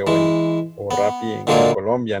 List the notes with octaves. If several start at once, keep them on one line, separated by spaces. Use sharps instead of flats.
E3 G#3
B3
A#2 D3 F#3 G#3 A#3 G#4